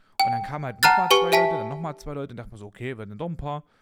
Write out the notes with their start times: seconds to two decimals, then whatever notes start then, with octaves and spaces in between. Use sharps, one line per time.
0.20 G5
0.83 F#5 A5 A#5 F6 F#6 A6
1.11 G4 B4 G#5 C#6 C#7
1.32 G4 E5 G#5 A5 B6